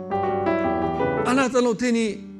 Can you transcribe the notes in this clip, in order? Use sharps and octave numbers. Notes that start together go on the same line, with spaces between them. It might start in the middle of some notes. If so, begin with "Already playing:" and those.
Already playing: F#3
G2 G4
F#4
G2
F#3 E4
E2 G4
E3 G4
C#3 B4
G3 A4